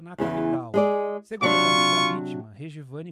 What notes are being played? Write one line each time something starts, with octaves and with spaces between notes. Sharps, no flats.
E2 C#3 E3
G#3 G#4 D5
C3 F#3 D4 F4 C#6